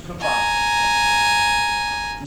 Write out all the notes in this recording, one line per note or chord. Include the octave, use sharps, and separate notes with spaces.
G#5 A#5